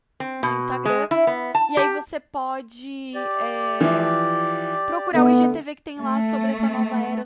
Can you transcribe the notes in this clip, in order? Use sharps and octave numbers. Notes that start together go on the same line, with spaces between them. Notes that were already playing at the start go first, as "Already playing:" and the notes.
C4
B2
G#3
E4
B3
A5
G4
G4 D5
E3 F3 E4
D3 A3 B3
A3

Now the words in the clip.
no Instagram e aí você pode é, procurar o IGTV que tem lá sobre essa nova era,